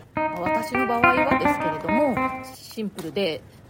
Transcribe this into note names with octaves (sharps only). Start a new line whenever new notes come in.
D#4
D#4
G4
F4
D#4
C4
D4
D#4
D#4
C4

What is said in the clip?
私の場合はですけれどもシンプルで